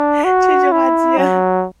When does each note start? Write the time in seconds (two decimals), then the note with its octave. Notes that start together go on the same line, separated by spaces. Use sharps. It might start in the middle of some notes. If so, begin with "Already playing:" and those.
Already playing: D4
0.24 F#4
0.72 E4
1.18 F#3